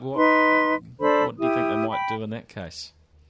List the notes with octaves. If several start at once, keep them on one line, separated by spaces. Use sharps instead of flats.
D#4 B4 C6
D4 A4 C5 B5
E4 G4 D#6
G5 B5